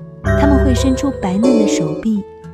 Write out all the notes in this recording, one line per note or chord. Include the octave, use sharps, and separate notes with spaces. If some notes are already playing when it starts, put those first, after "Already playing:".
C#2 G2 G4 E5 G6 A#6
B4 C5
B4
D4 D#4 F#4 A4 C5 C#5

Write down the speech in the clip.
他们会伸出白嫩的手臂，